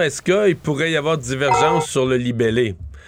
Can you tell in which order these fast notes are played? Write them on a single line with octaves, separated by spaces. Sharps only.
F#5 A#5 A#4 G5